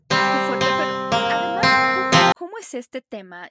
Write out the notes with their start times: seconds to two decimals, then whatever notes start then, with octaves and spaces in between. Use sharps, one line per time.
0.10 C3 G3 C4
0.61 C4
1.12 A#3
1.63 C4
2.12 C3 F3 C4